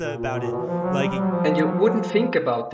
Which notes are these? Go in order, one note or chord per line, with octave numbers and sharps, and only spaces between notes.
A#2
A#2
B2
A#2
B2
E3
F3
F#3
G3
G3
F#3
F3
F#3
F3
F#3
F3
F3